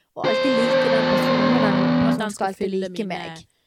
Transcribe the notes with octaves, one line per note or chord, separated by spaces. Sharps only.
E2 C5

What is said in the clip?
Og alltid like den personen, og den personen personen skal skal alltid like mine- meg.